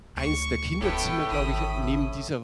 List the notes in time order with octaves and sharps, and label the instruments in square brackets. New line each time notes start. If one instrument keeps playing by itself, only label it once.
[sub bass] D2 [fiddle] C#6
[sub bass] E1 [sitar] A2 [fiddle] B3 G5
[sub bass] G#1 [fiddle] B5 D#6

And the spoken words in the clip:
eins der Kinderzimmer, glaube ich, neben dieser